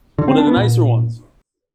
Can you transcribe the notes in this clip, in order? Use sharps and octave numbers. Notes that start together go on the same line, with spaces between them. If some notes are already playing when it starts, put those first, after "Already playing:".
D3
C4
D4
B3
A#2